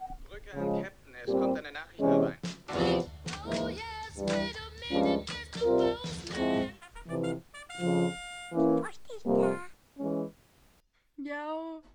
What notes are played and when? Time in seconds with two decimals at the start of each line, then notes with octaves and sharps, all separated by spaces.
0.55 C#3 F3 G#3
1.27 A#2 G3 C4 G4
2.00 E2 C3 E3 G#3 C#4
2.72 E2 C3 F3
3.45 G#2 E3 A#3 E4
4.17 G2 E3 G3
4.90 G2 F3 G#3 C#4 F4
5.62 C3 G3 C4 F4 A#4
6.36 F3 G#3 C4 E4 G#4
7.08 F2 C3 E3
7.81 F2 C#3 F3
8.52 E3 A#3 C#4 E4
9.25 F2 C3 G3 A#3
9.98 E3 G#3 C#4